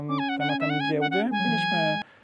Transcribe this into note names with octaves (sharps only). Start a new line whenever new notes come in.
C#4 D6
G#5
F#5
F#5
C#4 G#5
E5
F#5
G#5
F#5
F#5
G#3 G#5
F#3
E3
F#3
G#3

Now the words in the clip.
tematami giełdy. Mieliśmy